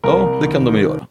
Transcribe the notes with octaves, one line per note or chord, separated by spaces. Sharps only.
C2 A#4
C2
D#3
D#3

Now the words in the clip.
Ja, det kan de göra.